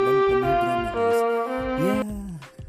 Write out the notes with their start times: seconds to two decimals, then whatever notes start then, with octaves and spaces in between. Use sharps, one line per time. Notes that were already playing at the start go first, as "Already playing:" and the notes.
Already playing: G4
0.45 F4
0.96 A#3
1.49 C4